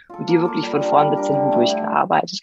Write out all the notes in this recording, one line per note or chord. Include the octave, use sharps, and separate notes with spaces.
F4 A4
A#3
F4 A4
G3
D4 G4 A#4
G3
D4 G4 A#4
D3
A3 E4
D3